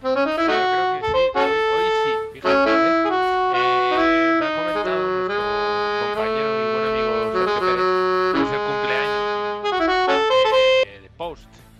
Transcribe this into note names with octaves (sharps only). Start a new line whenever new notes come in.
C4
C#4
D#4
E4
A3 D#4 F#4
A4
C5
C#4 F#4 A4
F#3 A3 C#4
A3 C#4 E4
G#4
F#4
F#4
D#4
E4
D#4
G#3
F#3
G#3
A3
F#3
G#3
F#3
F#3
C#3 E3 G#3
G#4
F#4
E4
F#4
C#4 F#4 A4
C5
A4
C5